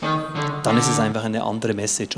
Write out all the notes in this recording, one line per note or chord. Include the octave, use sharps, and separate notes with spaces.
D#3
D3
D3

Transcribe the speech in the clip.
dann ist es einfach eine andere Message.